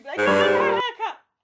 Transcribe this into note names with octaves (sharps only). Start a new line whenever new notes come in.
G#2
G2 G3
G#2
A#2